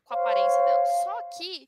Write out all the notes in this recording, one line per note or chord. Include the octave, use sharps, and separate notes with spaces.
C5 C#5 F5